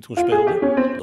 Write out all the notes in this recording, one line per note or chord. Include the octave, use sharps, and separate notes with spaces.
F4
G#4
G4
C#4
C4